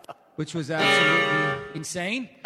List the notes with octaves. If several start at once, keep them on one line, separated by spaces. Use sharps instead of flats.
C#3 G3 A#3